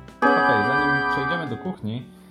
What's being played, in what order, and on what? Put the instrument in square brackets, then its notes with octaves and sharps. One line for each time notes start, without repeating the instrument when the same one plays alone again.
[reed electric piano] B3 C#4 [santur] G#4 F#5 [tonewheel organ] B5 D6 [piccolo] G6